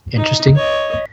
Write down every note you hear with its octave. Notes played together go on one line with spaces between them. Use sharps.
D#4
C#5 D#5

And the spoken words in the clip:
Interesting.